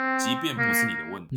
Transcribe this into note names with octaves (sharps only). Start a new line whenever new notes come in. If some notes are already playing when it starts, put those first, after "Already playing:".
Already playing: C4
A#3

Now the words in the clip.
即便不是你的问题。